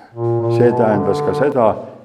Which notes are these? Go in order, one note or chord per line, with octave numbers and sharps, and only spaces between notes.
A#2
A#2
B2
D3